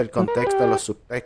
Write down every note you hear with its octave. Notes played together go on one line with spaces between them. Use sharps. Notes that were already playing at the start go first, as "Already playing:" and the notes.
F#3
A#4
B4
G4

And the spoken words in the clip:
el contexto, los,